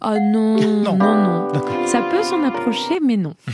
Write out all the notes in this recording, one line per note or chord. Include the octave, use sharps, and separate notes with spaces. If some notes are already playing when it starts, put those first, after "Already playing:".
F5 F#5
G4
D3 B3 G4 E5 F5
C4 F4
A#4 C#5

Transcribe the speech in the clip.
Oh non, non, non. D'accord. Ça peut s'en approcher, mais non.